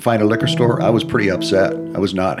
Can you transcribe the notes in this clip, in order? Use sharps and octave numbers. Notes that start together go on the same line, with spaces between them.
E4
E3
E3
E3
A3
E4
B4